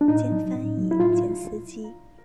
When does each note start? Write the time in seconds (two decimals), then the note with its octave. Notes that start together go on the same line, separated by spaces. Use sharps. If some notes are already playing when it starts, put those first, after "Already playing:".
0.01 D4
0.08 A2 D#4
0.32 F#3
0.55 A2
0.78 F#3
0.91 E4
0.99 A2 F4